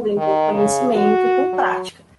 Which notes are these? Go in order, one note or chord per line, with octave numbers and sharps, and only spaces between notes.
D#3
C#3
F#4
F#3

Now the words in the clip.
vem com conhecimento e com prática